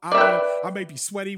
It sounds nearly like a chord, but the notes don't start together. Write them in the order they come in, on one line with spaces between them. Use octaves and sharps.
D5 E5 G5 B4